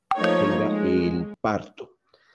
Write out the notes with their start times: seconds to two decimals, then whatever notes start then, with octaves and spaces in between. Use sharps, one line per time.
0.16 F3 A3 A#3 D#4 C#5
0.66 G#3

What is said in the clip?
tenga el parto.